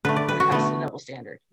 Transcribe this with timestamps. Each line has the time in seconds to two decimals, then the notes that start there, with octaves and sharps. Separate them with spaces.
0.05 D3 A3 B4
0.16 D5
0.29 B4
0.40 F#4
0.51 D3 A3 B3